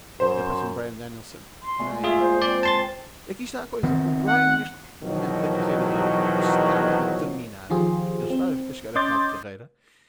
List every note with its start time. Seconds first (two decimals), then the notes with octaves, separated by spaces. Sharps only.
0.20 F#2 C5
1.62 C6
1.79 A#2 G#3 A3
2.04 F4 G#4 E5
2.20 C5
2.42 C4 D5
2.63 A5 C6 A6
3.83 D#3 B3 C4
4.27 F#5
5.03 E2 B2 D#3 F3 F#3
7.70 D#3 F3 F4 G4 G#4 C5
8.30 C4
8.95 C#4 D#5 C6 D6 G6 A6